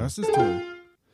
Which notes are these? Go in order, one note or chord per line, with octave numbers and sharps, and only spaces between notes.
A4
G#4
G5
F4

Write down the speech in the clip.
Das ist toll.